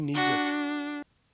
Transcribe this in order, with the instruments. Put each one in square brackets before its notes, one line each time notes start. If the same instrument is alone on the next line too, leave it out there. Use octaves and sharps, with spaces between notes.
[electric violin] D4 [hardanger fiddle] F#4